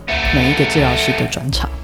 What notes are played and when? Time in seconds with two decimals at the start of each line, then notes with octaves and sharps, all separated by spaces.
0.08 A3 B3